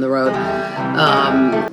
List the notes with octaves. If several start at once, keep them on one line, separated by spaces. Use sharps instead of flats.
G#3
E2 G3
C3 E3 G3
G#3
E2 G3
A3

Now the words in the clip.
the road. Um,